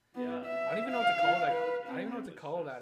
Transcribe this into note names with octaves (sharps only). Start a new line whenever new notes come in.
B3
E5
F5
B4
C4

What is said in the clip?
Yeah. I don't even know what to call that. me, I don't even know what to call just- that.